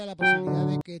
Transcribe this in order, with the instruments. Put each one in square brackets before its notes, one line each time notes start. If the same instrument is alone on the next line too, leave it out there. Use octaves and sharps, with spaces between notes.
[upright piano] F#3 [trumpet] G5
[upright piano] D3